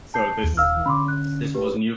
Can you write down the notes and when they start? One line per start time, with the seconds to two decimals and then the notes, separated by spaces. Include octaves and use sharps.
0.14 A5 G6 C7
0.44 D#2
0.57 D#1 F5 E6 F6
0.86 D3 C#4 B5 C6 D6
1.08 F#6
1.55 G4 B4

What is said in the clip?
So this mm-hmm this was new